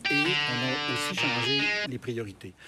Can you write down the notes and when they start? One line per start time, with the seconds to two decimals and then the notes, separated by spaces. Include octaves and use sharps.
0.06 G4
0.26 D3
1.18 A#2
1.44 G#4
1.59 G#3